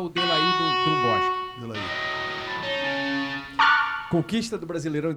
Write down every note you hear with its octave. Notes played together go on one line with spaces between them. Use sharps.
F#4
A2 F#3 D#5
A5 B5
C#4 D#4
C#3 A5
A5 C#6 D6 F6 F#6 A6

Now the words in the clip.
ou Delair do Drumboski? Delair. Conquista do Brasileirão em